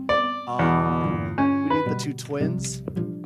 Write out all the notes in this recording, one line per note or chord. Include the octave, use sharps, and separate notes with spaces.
D5
E2
C#4
B4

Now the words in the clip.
Um, we need the two twins.